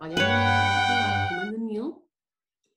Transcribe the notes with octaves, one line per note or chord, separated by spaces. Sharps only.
G2 B4 C#5 F#5 G5